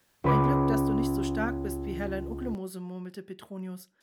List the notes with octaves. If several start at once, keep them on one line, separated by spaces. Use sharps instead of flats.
C#2 B4 D6